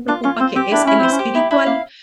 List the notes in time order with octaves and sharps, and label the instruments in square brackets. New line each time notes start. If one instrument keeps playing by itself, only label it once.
[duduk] D4 [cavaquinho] F4
[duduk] C#4 [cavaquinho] F4
[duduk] C4 [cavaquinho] C5
[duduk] C4 [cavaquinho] G4
[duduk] D4 [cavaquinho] E4
[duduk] C#4 [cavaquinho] E4
[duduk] C4
[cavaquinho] C5
[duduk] C#4
[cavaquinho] G4
[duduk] D#4 [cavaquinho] E4
[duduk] D4 [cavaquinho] E4
[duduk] A#3 [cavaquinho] F5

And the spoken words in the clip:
preocupa, que es el espiritual,